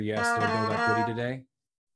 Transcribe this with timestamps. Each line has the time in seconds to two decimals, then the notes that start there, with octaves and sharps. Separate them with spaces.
0.17 A#3
0.40 A#3
0.47 A3
0.70 A3
0.77 A#3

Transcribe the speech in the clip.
yes did i build equity today